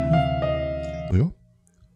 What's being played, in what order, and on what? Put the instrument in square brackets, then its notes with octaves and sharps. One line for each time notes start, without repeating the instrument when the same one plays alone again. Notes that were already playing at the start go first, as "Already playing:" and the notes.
Already playing: [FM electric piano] D2 C3 E3 [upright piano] E5
[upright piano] F5
D#5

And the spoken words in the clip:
Hm? Ja.